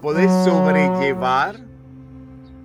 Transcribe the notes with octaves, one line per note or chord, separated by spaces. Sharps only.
F#3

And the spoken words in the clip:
poder sobrellevar